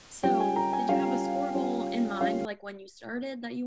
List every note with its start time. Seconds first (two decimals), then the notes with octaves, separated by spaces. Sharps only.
0.23 G3 C#4 F4 G5
0.40 G#5
0.56 A#5
0.73 G#5
0.89 G3 C#4 F4 F5
1.55 G3 C#4 F4
2.20 G3 C#4 F4 F5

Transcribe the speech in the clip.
So, did you have a score goal in mind, like when you started, that you